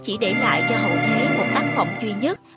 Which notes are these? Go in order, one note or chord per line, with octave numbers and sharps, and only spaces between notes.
B2 D#3 A3 D4 F5